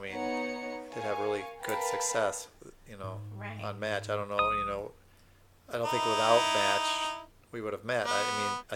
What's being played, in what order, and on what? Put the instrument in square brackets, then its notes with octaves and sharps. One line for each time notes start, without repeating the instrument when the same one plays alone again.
[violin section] B3 D#4 C#5 F#5 C#7
A#4 F5 G#5 C#6
A#4 B4 F5 G5 A5 B5
[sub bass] G#2
[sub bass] A#1 [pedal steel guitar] D#6
[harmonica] D#4 E4
B3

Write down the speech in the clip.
mean, did have really good success, you know, Right. on Match. I don't know, you know, I don't think without Match we would have met. I, I mean, I